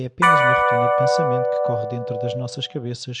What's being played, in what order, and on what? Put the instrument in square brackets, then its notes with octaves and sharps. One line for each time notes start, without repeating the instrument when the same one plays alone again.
[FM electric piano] B4 D5 F#5